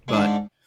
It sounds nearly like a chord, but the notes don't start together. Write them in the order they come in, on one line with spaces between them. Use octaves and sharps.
G#3 D4 G#2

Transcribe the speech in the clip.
but